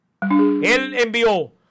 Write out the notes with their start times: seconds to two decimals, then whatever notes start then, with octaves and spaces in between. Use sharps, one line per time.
0.22 G3
0.31 D4
0.39 G#4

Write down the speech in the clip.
Él envió